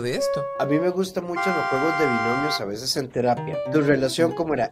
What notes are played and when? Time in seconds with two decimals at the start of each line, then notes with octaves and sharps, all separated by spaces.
0.16 C#5
1.36 G4 F5 C6
3.37 D#3
3.53 D5
3.65 C3
3.77 D3
3.94 E4
4.18 B2
4.31 G#4